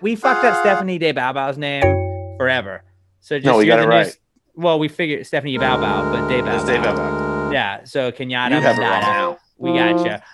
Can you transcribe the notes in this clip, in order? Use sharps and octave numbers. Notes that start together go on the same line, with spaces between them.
F4 G#4 F5 F#5
F#2 E4 F#4 C#5 G5 C#7
D2 G#3 A#4
A#5
F4 C5 C6
F3 E4